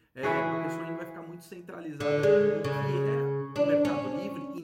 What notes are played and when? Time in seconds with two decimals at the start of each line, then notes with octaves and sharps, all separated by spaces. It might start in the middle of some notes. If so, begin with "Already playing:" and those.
0.23 E3 E4 F#4 G#4
2.00 D3
2.23 G#3
2.64 C#3
3.56 D4
3.85 C#4